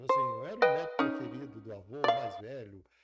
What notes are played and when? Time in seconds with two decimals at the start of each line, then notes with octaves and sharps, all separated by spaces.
0.09 C5
0.62 B4 D#5 G5
0.99 C#4 D#4
2.04 D5 F5